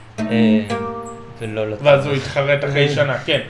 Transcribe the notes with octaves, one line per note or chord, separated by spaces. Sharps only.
A3 D#4
A#3 G4